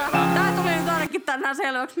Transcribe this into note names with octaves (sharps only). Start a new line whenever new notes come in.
C#3 F3 F5 G5 G#5 E7